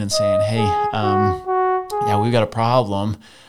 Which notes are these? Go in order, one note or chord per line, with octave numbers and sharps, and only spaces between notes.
D#5
G#4
F#4
F#4
G#4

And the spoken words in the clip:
and saying, "Hey, um, yeah, we've got a problem."